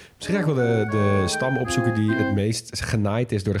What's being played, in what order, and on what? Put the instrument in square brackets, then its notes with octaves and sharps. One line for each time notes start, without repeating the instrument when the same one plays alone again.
[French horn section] G#3 D4 G#4
[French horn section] C3 F#3 [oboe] F#5
[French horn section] D#3 G#3 A3 [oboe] C#5
[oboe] G5
[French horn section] C4 F4 [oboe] G#4
[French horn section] C4 E4 [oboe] C5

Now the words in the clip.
misschien ga ik wel de, de stam opzoeken die het meest genaaid is door de